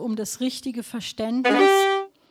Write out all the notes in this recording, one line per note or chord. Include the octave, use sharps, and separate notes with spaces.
B3
G#3
B3
G4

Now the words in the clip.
um das richtige Verständnis